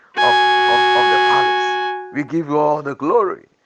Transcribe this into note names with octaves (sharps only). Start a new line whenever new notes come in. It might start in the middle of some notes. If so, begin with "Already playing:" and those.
F#4 G#5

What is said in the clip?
of, of, of the palace. We give you all the glory